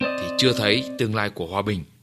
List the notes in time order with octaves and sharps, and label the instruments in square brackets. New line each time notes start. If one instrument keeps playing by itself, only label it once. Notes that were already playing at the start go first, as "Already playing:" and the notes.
[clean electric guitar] C4 C5 D5 D#5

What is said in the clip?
thì chưa thấy tương lai của hòa bình